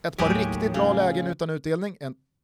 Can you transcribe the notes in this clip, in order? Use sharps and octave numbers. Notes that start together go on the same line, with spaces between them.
D#2 A2 F#3 G#3 G4
C#3